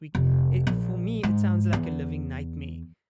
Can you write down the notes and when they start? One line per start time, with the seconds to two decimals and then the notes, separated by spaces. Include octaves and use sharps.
0.15 F1
0.67 A#1
1.23 G#2
1.73 E2